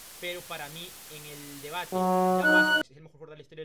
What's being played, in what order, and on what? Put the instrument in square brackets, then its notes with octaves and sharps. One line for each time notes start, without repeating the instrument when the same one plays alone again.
[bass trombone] F#3
[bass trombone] D#4 [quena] F#6